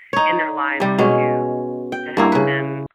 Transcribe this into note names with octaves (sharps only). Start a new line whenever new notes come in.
D#4 C#5
C3 G3
B2 G#3 C#4
G5
G2 A#3 E4
C#3 B4